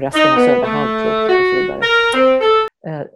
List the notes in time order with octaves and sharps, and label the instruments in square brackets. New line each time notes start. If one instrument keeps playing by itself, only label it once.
[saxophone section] D#4
B3
A3
F#4
A#4
C4
A4